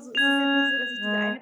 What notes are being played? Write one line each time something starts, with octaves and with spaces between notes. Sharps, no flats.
C#4 G#6 F7
G#3